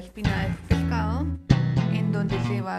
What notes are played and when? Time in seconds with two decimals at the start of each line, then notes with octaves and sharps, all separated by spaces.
0.24 A1 F2 G#2 C#3
0.71 E2 E3 C#4
1.49 G2 B2 D#3 F#3
1.76 B2 E3 G#3 A3
2.29 E1 A#2 E3
2.44 A#2